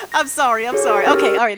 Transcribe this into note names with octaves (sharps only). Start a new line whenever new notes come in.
A#6
F#4 G#4 A4 C#5
F#4 A4 A5
C#4 G4 A#4 E6 F6 A#6